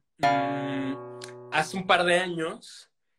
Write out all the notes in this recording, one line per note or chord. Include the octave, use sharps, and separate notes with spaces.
B2 C#4 D5 F5